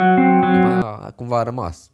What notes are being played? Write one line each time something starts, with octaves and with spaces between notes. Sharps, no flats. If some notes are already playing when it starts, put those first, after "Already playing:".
Already playing: F#3 F#5
C4
F#3